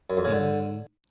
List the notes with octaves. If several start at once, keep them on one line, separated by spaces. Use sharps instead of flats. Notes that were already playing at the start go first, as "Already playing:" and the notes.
F#2
F2
C#3
D3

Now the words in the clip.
嗯，